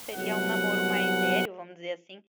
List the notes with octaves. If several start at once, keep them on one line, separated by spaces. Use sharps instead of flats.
C2 B2 F#3 F#5